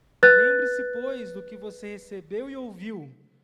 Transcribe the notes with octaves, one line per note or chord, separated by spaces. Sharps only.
B4 F#6 A6